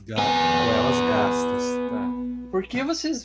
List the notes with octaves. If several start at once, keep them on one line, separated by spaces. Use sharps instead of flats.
B3 G#5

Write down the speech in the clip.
ga- Ah, com elas gastas. Tá. Por que vocês